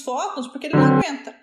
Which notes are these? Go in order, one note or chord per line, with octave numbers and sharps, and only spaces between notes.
D3 F#3 C4